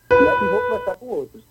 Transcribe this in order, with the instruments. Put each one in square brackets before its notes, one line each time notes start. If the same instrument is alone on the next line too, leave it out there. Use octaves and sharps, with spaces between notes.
[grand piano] B4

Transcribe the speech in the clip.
né? e vou conversar com outros.